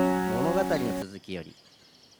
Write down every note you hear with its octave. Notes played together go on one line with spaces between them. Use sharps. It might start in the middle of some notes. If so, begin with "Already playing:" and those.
Already playing: F#3 C#4 F#4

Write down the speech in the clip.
物語の続きより